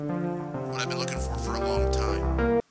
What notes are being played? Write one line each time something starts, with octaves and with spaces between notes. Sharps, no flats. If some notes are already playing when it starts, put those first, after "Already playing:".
Already playing: D3
F3
F3
D3
C3
C3
F3
C4
C2
A#2
G3
G3
C2
C2
E3
C2
A#3